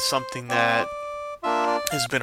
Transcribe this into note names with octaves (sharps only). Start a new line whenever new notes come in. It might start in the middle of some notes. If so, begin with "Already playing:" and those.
Already playing: C5
C4 F4 D5
A#3 D4 F4 E5
D5
F5